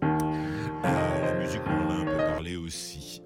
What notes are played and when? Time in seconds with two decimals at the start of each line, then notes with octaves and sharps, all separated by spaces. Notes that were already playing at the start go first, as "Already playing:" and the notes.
0.02 D#2 D#3
0.84 F2 C3 D#3 F5
0.97 D#5
1.10 C#5
1.22 C5 D#5
1.66 D#2 D#3
2.07 C#5
2.19 D#5